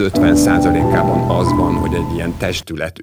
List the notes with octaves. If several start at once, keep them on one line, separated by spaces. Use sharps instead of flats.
E1 D2 D3 B3 D4 E5
G5
E1 E2 B2 G3 A5
E5
G5
E5
B5
E1 D2 D3 B5
A5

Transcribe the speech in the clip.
50 ában az van, hogy egy ilyen testület